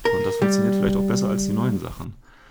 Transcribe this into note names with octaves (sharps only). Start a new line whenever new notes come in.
A#4
G3